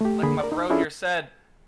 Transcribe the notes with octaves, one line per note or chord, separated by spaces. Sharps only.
A3 G4
D3 A#3 G#4 B5
A#4 D5
D#4
C#4 D4 E4 F4 G#4 A4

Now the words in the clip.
like my bro here said,